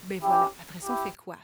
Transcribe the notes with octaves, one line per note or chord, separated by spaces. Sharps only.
C#4 E4 G4
E4 G4